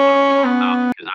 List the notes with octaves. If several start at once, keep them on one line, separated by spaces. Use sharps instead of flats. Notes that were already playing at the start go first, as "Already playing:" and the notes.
Already playing: C#4
B3